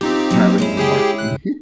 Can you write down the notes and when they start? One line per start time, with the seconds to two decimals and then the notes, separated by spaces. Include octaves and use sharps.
0.01 C4 D#4 F4 G4
0.31 F#3 A#3
0.58 G#3 C#4 E4
0.77 G4 G#4 G5
1.18 F#6